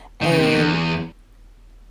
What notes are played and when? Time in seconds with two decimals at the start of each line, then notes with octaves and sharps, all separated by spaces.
0.22 D#3
0.30 C#3
0.38 C3
0.46 B2
0.55 E2